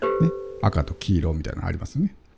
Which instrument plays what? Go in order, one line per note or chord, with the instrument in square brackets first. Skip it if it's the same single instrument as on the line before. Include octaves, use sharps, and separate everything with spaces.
[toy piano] G4 A4 B4 C5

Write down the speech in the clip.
ね、赤と黄色みたいなのありますよね。